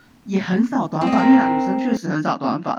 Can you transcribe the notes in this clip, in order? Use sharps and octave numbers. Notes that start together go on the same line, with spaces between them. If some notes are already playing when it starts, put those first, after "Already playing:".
C4
D#5
C4
A#4